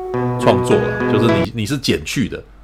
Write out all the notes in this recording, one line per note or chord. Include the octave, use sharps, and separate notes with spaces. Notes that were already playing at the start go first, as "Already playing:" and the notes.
Already playing: F#4
B2
B2
G#3
B2
E3 E4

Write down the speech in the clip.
创作啦，就是你你是剪去的。